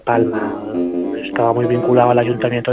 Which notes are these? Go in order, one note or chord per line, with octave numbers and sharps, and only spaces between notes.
F2
A2
G2
F2
F2
G2
G2
E3
E3
F3
D3
A#2
A2
A2